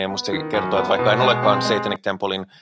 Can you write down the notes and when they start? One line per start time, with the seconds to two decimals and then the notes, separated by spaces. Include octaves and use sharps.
0.10 B3
0.33 D#3
0.54 F#2
0.77 B3
0.99 B2
1.20 G#3
1.43 C4
1.65 G#3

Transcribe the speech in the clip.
Ja musta se kertoo, että vaikka en olekaan Satanic Templein